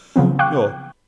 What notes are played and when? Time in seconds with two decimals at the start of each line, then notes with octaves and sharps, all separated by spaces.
0.16 C#3 F3 F#3 B3 C4
0.39 F5 G5 C#6 D6 F#6